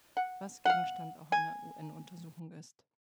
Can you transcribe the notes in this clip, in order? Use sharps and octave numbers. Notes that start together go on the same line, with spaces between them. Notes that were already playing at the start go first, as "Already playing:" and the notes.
F#5
F5 F#5
G#5